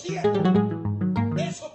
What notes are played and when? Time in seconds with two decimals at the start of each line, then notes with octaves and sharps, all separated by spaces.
0.09 E3
0.24 A2 G#3 G#4
0.34 G3 G4
0.39 E3
0.44 F#3 F#4
0.55 A2 G#3 G#4
0.71 E3
0.85 G#2
1.01 D#3 F#3
1.16 G#2 A#3 A#4
1.31 D#3 F#3